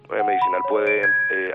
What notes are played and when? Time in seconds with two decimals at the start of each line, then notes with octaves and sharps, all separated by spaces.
0.19 F#5
0.42 B5
0.65 C#5
0.87 D7
1.03 G#6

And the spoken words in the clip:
eh, medicinal puede eh,